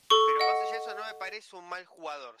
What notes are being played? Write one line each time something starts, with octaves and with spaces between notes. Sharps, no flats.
A4 C#6
D#5 F#5